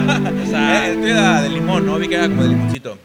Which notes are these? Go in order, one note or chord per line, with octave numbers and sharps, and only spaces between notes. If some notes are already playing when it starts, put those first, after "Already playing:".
Already playing: D3 G3 B3
A3 E4 A4
E3 A3 E4 B4
G3 E4 G4
A2 E3 B3 E4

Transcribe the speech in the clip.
O sea- Eh, era de limón, ¿no? Vi que era como de limoncito.